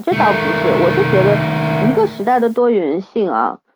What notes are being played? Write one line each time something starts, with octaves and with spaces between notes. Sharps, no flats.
D#3 A3